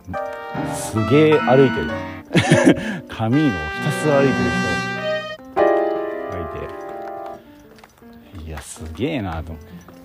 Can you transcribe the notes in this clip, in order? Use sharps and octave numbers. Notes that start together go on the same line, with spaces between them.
A#4 D5 D#5 G5
F1 D#2 C#4
A2 E5 D6 E6
E3 A#3 A#5 E6 F#6 D#7
F#2 D#3 C#5
B3 D4 F4 C5 C#5 D#5
G4
B2 F#3
D#5
E4 F4 G4 G#4 D5 D#5